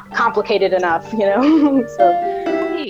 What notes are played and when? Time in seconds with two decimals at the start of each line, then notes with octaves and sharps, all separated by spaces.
0.11 G4 A5
0.35 A#4
0.59 A#4
0.82 D5
1.05 A5
1.29 A#4
1.52 A#4
1.76 D5
1.98 F4 F5
2.22 G4
2.46 E4 G4